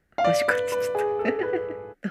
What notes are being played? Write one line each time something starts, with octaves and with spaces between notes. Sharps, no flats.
F5
D5
B4
B4
G#4
A4
B4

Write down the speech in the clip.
もしかってちょっと。